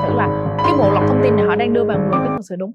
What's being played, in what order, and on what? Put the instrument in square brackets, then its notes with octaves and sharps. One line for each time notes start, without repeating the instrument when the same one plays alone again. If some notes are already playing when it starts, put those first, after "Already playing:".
Already playing: [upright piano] G#1 B5
G#2
G#1
G#1
B5
G#2 C6
G#1
G#2
G#3
G#3
G#3
G#3
G#1
C4 D6